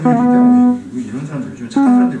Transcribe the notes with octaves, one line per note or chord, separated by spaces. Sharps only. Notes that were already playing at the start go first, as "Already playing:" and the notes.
B3
A#3
B3
C#4
B3